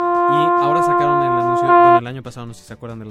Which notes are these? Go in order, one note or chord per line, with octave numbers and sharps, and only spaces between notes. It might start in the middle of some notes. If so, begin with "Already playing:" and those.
Already playing: F4
F4